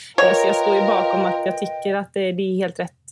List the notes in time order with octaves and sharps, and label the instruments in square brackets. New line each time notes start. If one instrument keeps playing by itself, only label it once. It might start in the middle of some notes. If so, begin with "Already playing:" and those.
[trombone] F4 [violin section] A#4 [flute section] B4 D#5 G5 [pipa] C#5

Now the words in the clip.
Eh, så jag står ju bakom att jag tycker att det, det är helt rätt